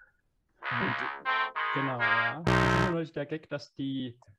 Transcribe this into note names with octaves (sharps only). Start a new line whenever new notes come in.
C#2
F#2 A3 C4
D#3 G#3
G#3 A#3
B1 C3 D#4